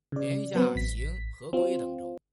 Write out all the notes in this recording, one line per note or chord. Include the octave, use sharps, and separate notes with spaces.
C#3 D5
F#3 B3 C4 B4
A1 B6
C4 F4